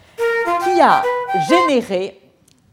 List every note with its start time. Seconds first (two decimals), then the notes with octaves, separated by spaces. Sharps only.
0.19 A#4
0.46 F4
0.61 G5
0.89 G5
1.03 B4
1.27 G5
1.49 C5